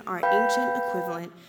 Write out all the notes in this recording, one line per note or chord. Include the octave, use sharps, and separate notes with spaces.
B4 F5 G5 B5 G6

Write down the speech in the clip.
our ancient equivalent